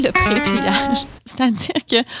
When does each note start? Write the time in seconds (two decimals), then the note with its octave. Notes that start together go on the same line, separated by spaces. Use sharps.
0.15 F#4
0.26 G#3
0.36 D4
0.46 G3
0.57 C#4